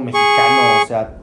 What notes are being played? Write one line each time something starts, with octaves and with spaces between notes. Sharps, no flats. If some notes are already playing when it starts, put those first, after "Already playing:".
G#4 C#6